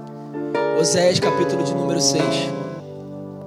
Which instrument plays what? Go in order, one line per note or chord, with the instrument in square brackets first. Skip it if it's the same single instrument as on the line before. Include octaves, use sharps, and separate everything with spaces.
[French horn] G#4 [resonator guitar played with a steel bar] A#4 D5
[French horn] C#3 [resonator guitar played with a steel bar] G#4 A4 B4
[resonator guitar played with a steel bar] E3 E4 C5